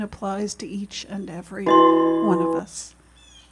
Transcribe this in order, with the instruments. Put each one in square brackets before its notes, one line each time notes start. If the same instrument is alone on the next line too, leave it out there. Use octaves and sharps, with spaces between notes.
[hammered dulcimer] E3 [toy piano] F#4 D#5 C6